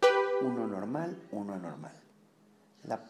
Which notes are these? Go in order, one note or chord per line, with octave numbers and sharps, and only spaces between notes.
G4 B4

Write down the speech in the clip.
Uno normal, uno anormal. La